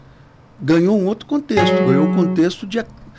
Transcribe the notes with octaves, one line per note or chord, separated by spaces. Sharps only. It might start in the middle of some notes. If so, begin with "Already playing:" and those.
F#3 G#4